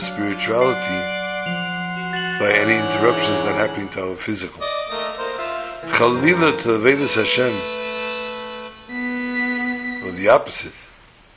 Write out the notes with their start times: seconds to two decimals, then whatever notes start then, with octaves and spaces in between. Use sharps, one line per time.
0.02 F#3 D4 F5
0.30 F4
0.61 D5 F#5 C6 C7
1.46 F3 F7
1.96 F#4
2.13 F#4 A6 F#7
2.51 G#2 C#3 E3 D4 C#5 F#5
4.61 D5 D#5
4.89 A3 A#3 D#5
5.19 A#3 C5
5.38 F4 E5
5.83 E3
6.13 C#2 F#2 A#4 C5
6.94 A3 B4
8.90 B3 B6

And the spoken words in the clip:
spirituality by any interruptions not happening to our physical. Chalila to Vedas Hashem, or the opposite,